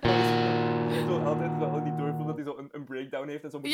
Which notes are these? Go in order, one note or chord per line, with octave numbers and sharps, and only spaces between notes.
A#2 D#3 F#4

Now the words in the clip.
zo, is zo, zo altijd zo, in die dat hij zo een, een breakdown heeft en zo moet